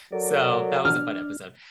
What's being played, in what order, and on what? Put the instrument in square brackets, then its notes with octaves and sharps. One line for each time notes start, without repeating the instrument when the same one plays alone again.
[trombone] F#3 [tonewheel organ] A4 A#4 D5
[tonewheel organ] D4 [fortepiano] F6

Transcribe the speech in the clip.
So that was a fun episode.